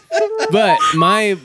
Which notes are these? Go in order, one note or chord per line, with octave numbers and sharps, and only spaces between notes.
E5
A4
F5
A#5
D#6
C#6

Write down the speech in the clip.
but my